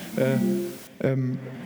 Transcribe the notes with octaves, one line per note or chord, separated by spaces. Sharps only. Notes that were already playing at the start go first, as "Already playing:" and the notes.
A3
A#3
G3
F4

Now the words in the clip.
äh, ähm,